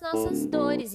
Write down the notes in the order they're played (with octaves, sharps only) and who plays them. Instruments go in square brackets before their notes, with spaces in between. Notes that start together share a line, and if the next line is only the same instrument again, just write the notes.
[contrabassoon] A2
D1
B1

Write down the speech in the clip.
nossas dores